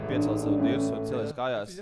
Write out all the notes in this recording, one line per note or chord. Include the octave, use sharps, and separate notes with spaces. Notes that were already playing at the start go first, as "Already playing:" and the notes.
Already playing: A1 G#2 E3 A3
D4
D#4
D4
A2 E3 A3 C#4